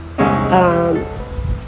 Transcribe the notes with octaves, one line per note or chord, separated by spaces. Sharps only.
C2 G#3 C#4 D#4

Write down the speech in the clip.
um,